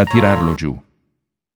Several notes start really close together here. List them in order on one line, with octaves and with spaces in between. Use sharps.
A#5 C#5 A4 F4